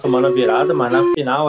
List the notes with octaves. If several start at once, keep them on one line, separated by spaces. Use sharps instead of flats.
F#4
F4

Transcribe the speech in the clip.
tomando a virada, mas na final